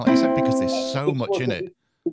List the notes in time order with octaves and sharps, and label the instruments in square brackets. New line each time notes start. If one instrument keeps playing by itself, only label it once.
[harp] C4 E4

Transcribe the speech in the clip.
Like you said, because there's so much in it.